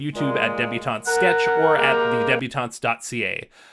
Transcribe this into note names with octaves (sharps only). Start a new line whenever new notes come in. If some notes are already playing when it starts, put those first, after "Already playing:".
A#2 G#3
A#4 F#5
G#3 A#3 G4 A#4